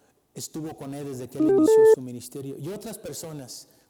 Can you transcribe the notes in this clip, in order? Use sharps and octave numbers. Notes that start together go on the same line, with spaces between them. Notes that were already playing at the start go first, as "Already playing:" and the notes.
D#4
G4
D#4
A4